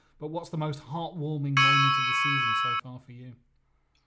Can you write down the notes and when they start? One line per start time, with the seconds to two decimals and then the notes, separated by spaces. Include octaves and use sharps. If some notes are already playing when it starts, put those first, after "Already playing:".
1.57 C#6 E6 G#6 C#7 D#7 F#7